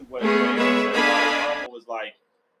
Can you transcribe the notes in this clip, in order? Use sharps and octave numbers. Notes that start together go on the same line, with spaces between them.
A3 B3 C#4 G#4
G#3 B3 G#4 B4 C#5 E5
D4 A4 D#5 F5 G#5 B5